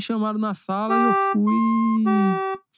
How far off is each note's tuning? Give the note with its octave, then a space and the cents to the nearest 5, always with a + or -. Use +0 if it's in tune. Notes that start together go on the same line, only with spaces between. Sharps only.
G4 +0
C6 +25
G4 -35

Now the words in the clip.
chamaram na sala e eu fui